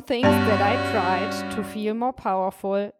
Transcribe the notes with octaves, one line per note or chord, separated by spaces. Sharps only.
G2 B3 C#4 F#4 D5 A5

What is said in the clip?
things that I tried to feel more powerful